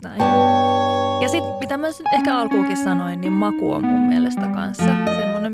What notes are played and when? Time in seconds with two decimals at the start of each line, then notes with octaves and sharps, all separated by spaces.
0.20 G2 B3 C#5 G5 A5
2.06 G#5
2.18 C#4
2.51 C#4
3.25 D#4
3.83 B3
4.37 G3
4.79 F3 A3
5.07 D#5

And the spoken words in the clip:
näin. Ja sitten mitä mä ehkä alkuunkin sanoin, niin maku on mun mielestä kanssa semmoinen,